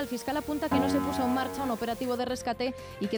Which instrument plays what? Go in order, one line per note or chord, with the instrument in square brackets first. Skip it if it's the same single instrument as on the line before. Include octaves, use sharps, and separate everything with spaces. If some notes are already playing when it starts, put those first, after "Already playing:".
[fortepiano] F#2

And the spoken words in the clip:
El fiscal apunta que no se puso en marcha un operativo de rescate y que